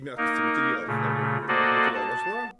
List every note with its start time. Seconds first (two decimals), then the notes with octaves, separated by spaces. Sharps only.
0.17 A#3 D#4 A#4
0.88 A#2 C#3 A3
1.48 A#3 F#4 A4 C5 D5 D#5
1.95 A5